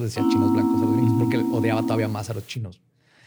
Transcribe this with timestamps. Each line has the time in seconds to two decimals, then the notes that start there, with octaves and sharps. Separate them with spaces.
0.16 A#3 C4 C#4 E4 F#5 A#5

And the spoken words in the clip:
les decía chinos blancos a los gringos, porque odiaba todavía más a los chinos